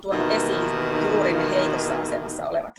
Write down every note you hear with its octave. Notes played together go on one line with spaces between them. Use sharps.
D#2 B2 D#3 E3